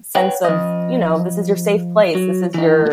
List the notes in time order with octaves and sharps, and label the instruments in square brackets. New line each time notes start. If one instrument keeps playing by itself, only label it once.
[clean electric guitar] B4 C#5 F#5 G5
F3 D#5
F#3
E3 D#4